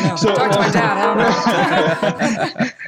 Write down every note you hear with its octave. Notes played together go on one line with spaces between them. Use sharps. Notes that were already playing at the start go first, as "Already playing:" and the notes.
Already playing: E4
G#3 F4
A3 E4
G3
G#3 D4
A3 C4
D4
A#3 E4
B3 D4
C#4
A#3 C4
B3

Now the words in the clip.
So, Talk to my dad. I don't know.